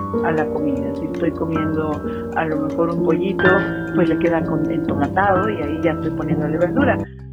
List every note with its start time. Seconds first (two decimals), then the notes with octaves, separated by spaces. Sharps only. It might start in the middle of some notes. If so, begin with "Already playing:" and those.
Already playing: G2 C#6
0.13 A#3
0.61 C#4
1.08 F3
1.55 G2 E6 G6
2.04 A#3
2.50 C#4
2.98 F3
3.39 G6
3.45 A1 F6 A6
3.94 E3
4.41 A1
4.88 G2
5.35 A1 E6 G6
5.82 E3
6.30 A1
6.78 G2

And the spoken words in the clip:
a la comida. Si estoy comiendo a lo mejor un pollito, pues le queda con, entomatado y ahí ya estoy poniéndole verdura.